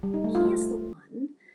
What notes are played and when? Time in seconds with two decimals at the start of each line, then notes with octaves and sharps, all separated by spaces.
0.03 G3
0.14 D#4
0.24 A3
0.35 F4
0.45 A3